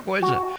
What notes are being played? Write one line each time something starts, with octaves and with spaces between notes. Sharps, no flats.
F#4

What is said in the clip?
coisa.